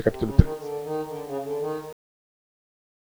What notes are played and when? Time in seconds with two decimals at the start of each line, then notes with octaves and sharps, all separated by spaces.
0.08 C3
0.24 C#3
0.41 D#3
0.58 D3
0.83 D#3
1.08 D3
1.25 C#3
1.43 D3
1.60 D#3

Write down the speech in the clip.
e capítulo 13.